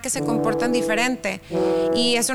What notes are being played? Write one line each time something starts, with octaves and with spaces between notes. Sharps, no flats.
D3 E3
E3 F#3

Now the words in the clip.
que se comportan diferente y eso